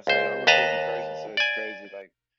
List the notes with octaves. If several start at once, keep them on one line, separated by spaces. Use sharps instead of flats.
C#2 C5
D#2 B4 D#5 A5 A#5
D5 G#5